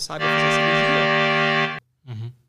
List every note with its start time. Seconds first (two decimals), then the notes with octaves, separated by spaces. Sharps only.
0.18 D#3 A#3 G4 D5